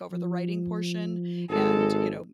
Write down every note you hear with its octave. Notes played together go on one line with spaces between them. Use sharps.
F3
G#1 G#3 A4